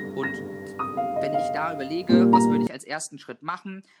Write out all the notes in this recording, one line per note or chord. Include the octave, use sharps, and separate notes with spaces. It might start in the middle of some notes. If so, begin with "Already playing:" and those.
Already playing: G2 A#6
A#6
D#6
F5
D#5
F5
A#2 G3 A#3
A#5